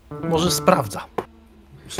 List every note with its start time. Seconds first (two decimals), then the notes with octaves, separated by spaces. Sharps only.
0.11 D3
0.23 E3
0.35 E2
0.47 D3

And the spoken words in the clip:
może sprawdza.